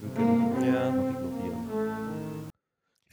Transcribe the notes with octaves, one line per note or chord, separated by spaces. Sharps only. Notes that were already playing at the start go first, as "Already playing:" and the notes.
Already playing: G1 F2 C3
A#3
C4
A1 A2 A#3
A3
D#3